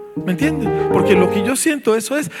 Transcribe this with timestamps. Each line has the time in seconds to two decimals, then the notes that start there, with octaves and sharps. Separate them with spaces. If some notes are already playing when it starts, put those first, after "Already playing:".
Already playing: G#4
0.16 D#3
0.42 D#2
0.66 D#3 G4
0.79 G#4
0.91 G2 A#4
1.03 C5
1.15 A#3 G#4